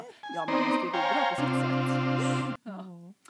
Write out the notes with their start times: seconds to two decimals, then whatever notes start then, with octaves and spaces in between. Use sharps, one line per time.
0.23 G#5
0.48 B3 C4 D#4 C5 D5 A#5
0.94 C5 C#5 F5 G5 G#5 A#5
1.38 C3 C4 D4 F4